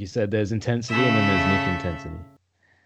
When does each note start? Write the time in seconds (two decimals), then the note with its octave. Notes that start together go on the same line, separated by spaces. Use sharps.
0.90 C#3 A3 E5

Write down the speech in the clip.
he said there's intensity and then there's Nick intensity.